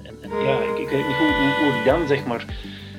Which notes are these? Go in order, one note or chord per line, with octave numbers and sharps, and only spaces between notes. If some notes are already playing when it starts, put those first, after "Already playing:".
G#3 A#4
D4 B4